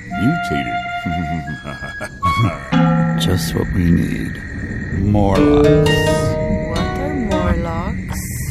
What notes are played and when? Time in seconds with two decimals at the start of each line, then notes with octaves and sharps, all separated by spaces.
0.11 F5
1.47 G#6
2.22 C#6
2.72 E3 A#3 C4
5.35 D3
5.64 D#3
5.86 A#5
6.06 D#4
6.76 F#4
7.31 D#4